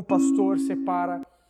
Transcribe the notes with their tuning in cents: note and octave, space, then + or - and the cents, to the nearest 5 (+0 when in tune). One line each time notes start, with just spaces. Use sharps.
C#4 -30 E4 +0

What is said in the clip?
o pastor separa